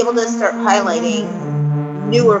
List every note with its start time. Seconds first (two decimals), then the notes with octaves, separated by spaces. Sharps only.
0.02 A#3
0.11 B3
0.20 A#3
0.83 G#3
0.94 A#3
1.09 G#3
1.24 F3
1.39 D3
2.21 F#3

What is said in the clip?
able to start highlighting newer